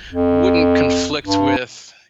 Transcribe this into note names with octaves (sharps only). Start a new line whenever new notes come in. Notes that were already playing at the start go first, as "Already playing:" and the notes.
F2
G2